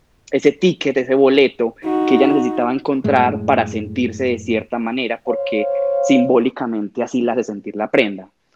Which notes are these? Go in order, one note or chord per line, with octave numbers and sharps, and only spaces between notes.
D#4 F#4
F#2 A2 G#3
C5 C#5 F5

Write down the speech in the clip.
ese ticket, ese boleto que ella necesitaba encontrar para sentirse de cierta manera, porque simbólicamente así la hace sentir la prenda.